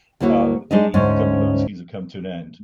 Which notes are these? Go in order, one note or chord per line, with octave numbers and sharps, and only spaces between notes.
D2 A#3 E4 F#4 C#5
G#3 D4 D#4 D#5
D2 G#2 C#4